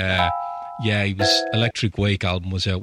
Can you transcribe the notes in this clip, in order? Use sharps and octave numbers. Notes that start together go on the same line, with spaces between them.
F5 G5 G#5 B5 E6
E4 B4 C5 E5 F#5 G#6